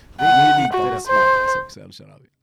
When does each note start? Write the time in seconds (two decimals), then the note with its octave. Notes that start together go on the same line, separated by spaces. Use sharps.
0.21 F#5
0.73 F#4
1.07 C5